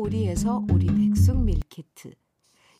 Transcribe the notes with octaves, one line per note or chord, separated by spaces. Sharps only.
G2
G#3
F#2
G#3
F#2
D#1